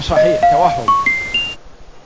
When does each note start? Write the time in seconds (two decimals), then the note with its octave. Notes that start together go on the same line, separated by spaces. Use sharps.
0.16 D#5
0.43 F5
0.88 C#6
1.06 C7
1.34 F7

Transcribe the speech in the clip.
صحيح توهم.